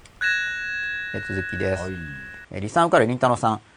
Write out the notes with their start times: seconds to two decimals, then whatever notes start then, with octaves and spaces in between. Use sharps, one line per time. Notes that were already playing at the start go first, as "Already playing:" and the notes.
0.21 F#6 G#6 A#6 E7